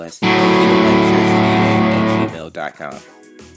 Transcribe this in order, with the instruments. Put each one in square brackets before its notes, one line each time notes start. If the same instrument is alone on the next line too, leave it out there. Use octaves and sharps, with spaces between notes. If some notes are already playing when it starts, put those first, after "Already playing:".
[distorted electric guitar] A2 F#3